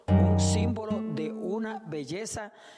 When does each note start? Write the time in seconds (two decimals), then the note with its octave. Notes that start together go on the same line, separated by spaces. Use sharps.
0.08 F#2 D#3 G3 A#4
0.90 A3